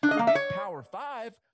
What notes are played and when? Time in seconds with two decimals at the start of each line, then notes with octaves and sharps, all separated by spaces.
0.03 D4
0.11 D#5
0.19 A#3
0.27 E5
0.35 C#5